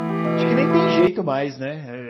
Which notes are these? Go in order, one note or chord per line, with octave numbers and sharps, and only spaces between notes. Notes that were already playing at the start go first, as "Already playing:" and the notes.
Already playing: E3 A3 B3 E4
G4
B2
B2
G4
E4
E4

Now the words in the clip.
Acho que nem tem jeito mais, né?